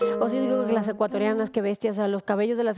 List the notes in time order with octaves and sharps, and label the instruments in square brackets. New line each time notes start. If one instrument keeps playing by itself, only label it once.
[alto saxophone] G#3 [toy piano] A#4
[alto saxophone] C4